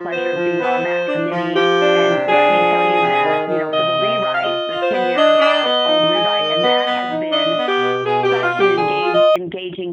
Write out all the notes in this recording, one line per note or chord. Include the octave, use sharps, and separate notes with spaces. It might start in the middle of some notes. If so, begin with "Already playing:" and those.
Already playing: F3
B3 C5
F3
B3
F3
D4
F3
F3 G4
D4
C3
D4 G#4
F3
D4
C3
D#3
D#3
C3 D#5
C3
C3
F5
F4 D#5
F4
C5
B3
D4 D#5
D4
D#5
B3
D#4
G#3
D#3
B3
B3
D#4
D4 D#5
B3
G4
B2
B2 G#4
G4
B2
F4
B2
G4
D3 G#4
F4
D#5